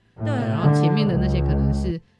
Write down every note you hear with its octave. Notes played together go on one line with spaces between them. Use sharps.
A2
D3
C#2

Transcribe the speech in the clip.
对，然后前面的那些可能是